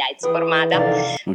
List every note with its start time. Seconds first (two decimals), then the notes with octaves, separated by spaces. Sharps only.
0.23 E3 G#4 B4 G5 D#6
0.73 F1 D3 D#3 D5 F5 A6